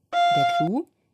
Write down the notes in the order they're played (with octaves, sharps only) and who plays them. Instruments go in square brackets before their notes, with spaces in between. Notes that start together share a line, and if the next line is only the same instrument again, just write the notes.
[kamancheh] F5